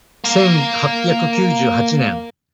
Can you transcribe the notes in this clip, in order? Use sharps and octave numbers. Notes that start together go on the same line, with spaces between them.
A#3 A#4